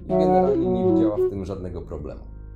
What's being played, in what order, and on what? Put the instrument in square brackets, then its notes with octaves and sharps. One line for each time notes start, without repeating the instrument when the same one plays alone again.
[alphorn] F#3 [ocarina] E5
[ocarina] F#5
G#4
E4
[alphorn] F#3 [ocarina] F#4
[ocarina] F#4
E4
F#4